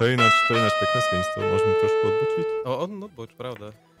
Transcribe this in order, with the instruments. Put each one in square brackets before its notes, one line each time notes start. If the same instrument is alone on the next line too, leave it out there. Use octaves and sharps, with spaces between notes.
[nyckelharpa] E5
D#5
A4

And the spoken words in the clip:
To je ináč, to je ináč pekné svinstvo, môžem trošku odbočiť? O, on, no boč, pravda.